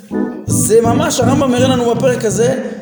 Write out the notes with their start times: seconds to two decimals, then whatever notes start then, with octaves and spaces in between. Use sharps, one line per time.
0.11 G#3 B3 D#4 F#4 A4
0.47 A2 E3 G3 B3 D4
0.84 A2 E3 G3 B3 D4
1.21 A2 E3 G3 B3 D4
1.58 A2 E3 G3 B3 D4
1.95 C3 E3 G3
2.31 C3 E3 G3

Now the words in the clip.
זה ממש, הרמב"ם מראה לנו בפרק הזה,